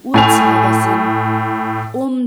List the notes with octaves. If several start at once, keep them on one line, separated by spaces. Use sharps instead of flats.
A2 G#5 F7